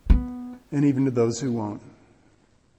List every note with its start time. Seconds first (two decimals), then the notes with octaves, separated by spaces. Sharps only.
0.10 B3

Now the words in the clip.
and even to those who won't.